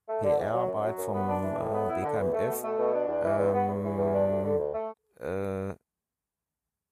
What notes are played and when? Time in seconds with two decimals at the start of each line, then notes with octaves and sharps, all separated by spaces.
0.08 A3
0.24 D3
0.38 E2
0.53 F#3
0.68 F#2
0.84 F#3
0.98 F#2
1.13 B3
1.28 D4
1.43 E3
1.58 A2
1.73 B3
1.88 E4
2.03 D3
2.19 E2
2.33 A3
2.48 B2
2.63 A3
2.78 B2
2.93 D4
3.08 E2
3.24 E3
3.38 E2
3.53 B3
3.68 E2
3.83 E3
3.98 E2
4.13 D4
4.28 D2
4.43 D3
4.58 D2
4.73 A3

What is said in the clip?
PR-Arbeit vom äh, BKMF ähm, äh,